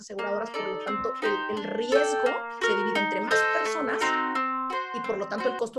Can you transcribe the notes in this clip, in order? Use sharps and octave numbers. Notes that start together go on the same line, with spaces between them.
A#3
D#4 A4 D5
C4
D#4 G4 C5
D4
A4 D5 G5
A#3
F#4 A#4
D#4
A4 C5 D#5
A3
C4 D#4 F#4
C4
F#4 C5
C4
F#4 C5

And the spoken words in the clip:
aseguradoras, por lo tanto el, riesgo se divide entre más personas y por lo tanto el costo